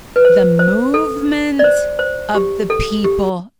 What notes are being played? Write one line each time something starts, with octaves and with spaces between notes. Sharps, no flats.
B4
C5
C5
A4
D5
C5
C5
G4
A4
G4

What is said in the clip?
the movement of the people